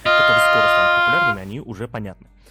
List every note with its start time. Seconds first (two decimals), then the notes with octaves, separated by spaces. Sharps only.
0.06 F4 D#5